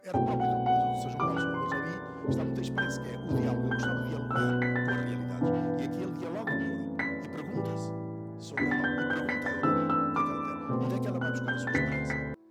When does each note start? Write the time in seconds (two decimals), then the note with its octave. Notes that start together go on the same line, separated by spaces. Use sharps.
0.14 C2 B2 F#3 A3 C4 G5
0.40 F#5
0.66 F#5
1.18 F#2 E3 G3 D6
1.36 F#6
1.54 C6
1.72 A6
2.24 C2 C3 F#3 A3
2.78 G6
3.31 C2 B2 A3
3.71 G6
3.83 F#6
4.31 E6
4.36 B2 F#3 B3 F#6
4.49 F#6
4.62 B6
4.76 A6
4.88 G6
5.41 G2 E3 B3
6.46 F#2 E3 A3 C4 A6
6.99 B6
7.52 A2 E3 G3
8.57 E2 D3 G3 B3 B6
8.71 A6
8.84 G6
8.98 F#6
9.10 G6
9.29 B6
9.46 A6
9.63 G2 E3 A3 C4 E6
9.90 E6
10.16 D6
10.69 B2 A3 C4
11.21 F#6
11.48 G6
11.67 A6
11.74 D2 D3 A3 C4 B6
11.92 C7
12.10 B6